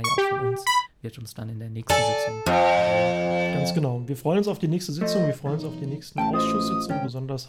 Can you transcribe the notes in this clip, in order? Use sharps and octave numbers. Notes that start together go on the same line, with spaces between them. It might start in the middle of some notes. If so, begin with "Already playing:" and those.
C#6
G4
B5
A4 D5 G#5
F2 F3
F3 A3 D#5
B1 E2 D#4
A1 G5 A5
F4 C5 D#5 D#6
D2 G#2 C#4 G5